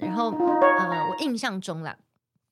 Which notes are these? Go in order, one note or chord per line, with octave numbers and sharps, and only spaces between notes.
D#4
D#4
F4
D#4
C#5
A#5